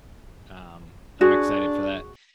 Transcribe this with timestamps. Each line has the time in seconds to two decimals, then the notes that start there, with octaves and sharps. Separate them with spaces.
1.21 D4 F#4 G#4